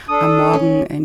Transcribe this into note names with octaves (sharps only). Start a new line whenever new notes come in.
D4 A4 D#6
C#4